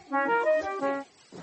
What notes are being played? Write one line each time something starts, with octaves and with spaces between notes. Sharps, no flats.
C#4
A#4
D#5
G4
C#4